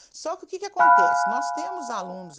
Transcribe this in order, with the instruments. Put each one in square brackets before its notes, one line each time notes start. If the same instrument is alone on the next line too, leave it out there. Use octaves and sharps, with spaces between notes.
[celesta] F5 G#5 B5 F6 F#6